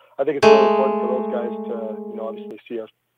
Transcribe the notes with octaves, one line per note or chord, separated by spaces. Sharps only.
G#3 A3